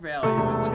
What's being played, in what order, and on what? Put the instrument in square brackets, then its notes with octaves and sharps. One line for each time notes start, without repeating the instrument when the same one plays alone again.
[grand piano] C3 A3 A4
E1